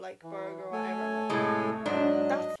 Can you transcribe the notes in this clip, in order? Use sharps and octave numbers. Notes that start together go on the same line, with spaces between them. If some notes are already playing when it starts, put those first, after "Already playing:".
E3
A3 A4 C#5 G#5
A2 C3 G#3
G#2 F#3 D4 D#5